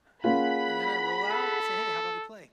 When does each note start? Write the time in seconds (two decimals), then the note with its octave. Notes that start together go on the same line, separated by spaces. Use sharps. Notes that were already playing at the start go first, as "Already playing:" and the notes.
0.24 A#3 C#4 F4 G#4 F#5 B5
1.31 A4